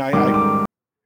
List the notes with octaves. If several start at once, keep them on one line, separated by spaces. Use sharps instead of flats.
G#2 D#3 G3 D6
D6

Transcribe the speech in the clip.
I, I